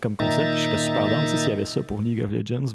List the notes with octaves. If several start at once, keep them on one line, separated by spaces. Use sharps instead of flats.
A#2 D#3 D#4 E5 A#5 A6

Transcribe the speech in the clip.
comme concept. Puis je serais super tu sais, s'il y avait ça pour League of Legends.